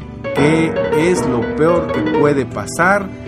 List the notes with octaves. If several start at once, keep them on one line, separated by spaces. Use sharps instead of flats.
C#5
E2 C#3 F#3 A#3 E4 B4
C#5
B4
A#4
B4
B2 A#3 E4 A#4
B4
C#5
C#5
D#2 D#3 F#3 B4
B4
A#4